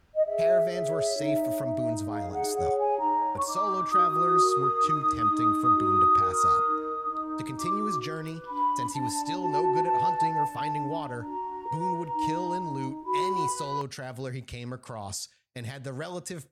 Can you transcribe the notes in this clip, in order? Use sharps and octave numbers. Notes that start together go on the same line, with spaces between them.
D#5
G#4 E5
C#5
D#4
D#4
G#4 F5
F#5
C#5 F#5
G#5
D#4 A#5
C#6
D#4 D6
F#4 D#6
A#4
D#4
D#4
F#4
A#4
D#4
D#4
F#4 D6
B4
D4 B5
D4 A5
F#4 A5
B4
D4
D4
F#4 A#5
B4
D#4
D#4
F#4 B5
B4